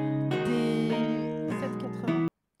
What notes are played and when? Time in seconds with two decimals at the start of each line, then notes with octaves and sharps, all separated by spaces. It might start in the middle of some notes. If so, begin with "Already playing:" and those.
Already playing: C#3 G#3 D#4 G#4
0.31 D#2 D#3 G#3 D#4 F#4
0.90 D#3 A#3 D#4 A#4
1.48 B1 B2 G#3
2.07 E3 B3 E4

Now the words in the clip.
des 7,80.